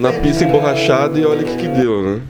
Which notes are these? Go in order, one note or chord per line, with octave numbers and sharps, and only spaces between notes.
D3 E3
F3
D3 E3
B2
D3
E3
F3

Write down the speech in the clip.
Na pista emborrachada e olha o que, que deu, né?